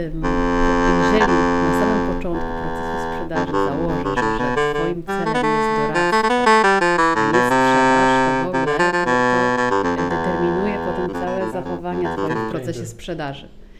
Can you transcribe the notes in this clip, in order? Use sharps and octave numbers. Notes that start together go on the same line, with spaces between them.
F2
E2
F2
E2
F2
F2
G2
F2
F2
G2
B2
A2
B2
D3
D3
G3
A3
B3
A3
F3
A3
A3
B3
A3
G3
F3
E3
A2
B2
C3
C3
D3
F3
F3
B2
B2
G2
F2
F2
E2
G2
F2
B2
A2
C3
F2
F2
E2
G2
B2
A2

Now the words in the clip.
jeżeli na samym początku procesu sprzedaży założysz, że Twoim celem jest doradztwo, a nie sprzedaż, to w ogóle to, to y, determinuje potem całe zachowania Twoje w procesie sprzedaży.